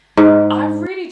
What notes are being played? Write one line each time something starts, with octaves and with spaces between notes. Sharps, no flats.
G#2